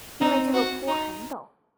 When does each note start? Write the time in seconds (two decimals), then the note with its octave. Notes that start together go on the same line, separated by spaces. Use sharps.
0.21 C4 D#4
0.54 F#4
0.88 D#4